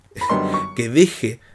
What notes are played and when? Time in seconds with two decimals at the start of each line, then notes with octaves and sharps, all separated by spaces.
0.21 B5
0.29 F#2 D3 G3 B3 D#4 C6
0.54 C#6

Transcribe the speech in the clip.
que deje